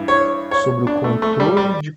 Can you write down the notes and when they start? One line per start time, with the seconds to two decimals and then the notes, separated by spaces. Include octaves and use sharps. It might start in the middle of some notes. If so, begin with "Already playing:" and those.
Already playing: G2 E3
0.08 C#5
0.51 C#5
0.87 D4
1.04 A3
1.22 A3
1.40 G3
1.57 G3